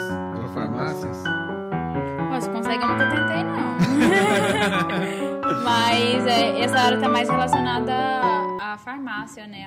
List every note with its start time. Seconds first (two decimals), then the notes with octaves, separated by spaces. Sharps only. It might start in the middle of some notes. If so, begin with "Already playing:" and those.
Already playing: F#3 F#6
0.09 F#2
0.32 F#2
0.55 D3
0.79 F#3
1.02 F#2
1.25 E3 F#6
1.49 G3
1.72 E2
1.95 C#3
2.18 E3
2.42 G3
2.65 B3
2.82 D6
2.88 A2
3.00 G6
3.11 A2
3.16 F#6
3.34 E3
3.57 B3
3.80 A2
4.05 G3
4.27 C#4
4.50 F#2
4.74 E3 D6
4.97 G3
5.20 C#4
5.43 C#4 E6
5.66 A2
5.90 A2
6.13 G3
6.36 C#4
6.60 A2
6.73 G6
6.82 A3 F#6
7.05 D4 D6
7.29 E2 C#6
7.53 B2 A5
7.76 A3
7.98 D4
8.22 F#3 B5